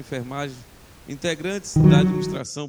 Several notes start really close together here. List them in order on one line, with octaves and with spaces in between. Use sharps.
D#3 E3 F#3